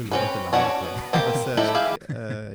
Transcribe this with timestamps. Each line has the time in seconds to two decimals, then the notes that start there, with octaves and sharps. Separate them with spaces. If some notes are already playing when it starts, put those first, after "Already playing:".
0.11 C4 C#4 B4
0.53 C#4 D4 F#4 C#5
0.85 B3
1.13 A#3 C4 G4
1.57 D#4 E4 G4 A4 E5
1.75 G4 G#4 B4 E5 F5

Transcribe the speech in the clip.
اللغات اللي آه. عندي طيب. بس آه، آه،